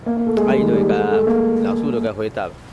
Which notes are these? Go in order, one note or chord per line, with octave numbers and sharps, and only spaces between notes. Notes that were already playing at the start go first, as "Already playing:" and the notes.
A#3
A#3
A3
G#3
G3
D#3
G3
A3
G#3
A3
A#3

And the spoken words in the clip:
啊，伊就会甲老师就甲回答。